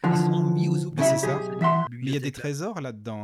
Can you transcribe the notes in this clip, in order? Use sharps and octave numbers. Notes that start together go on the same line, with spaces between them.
D3 E3 F3
C#2 C#3 E4 E5
B1 G4 G#4
E3 E5 F#5 C6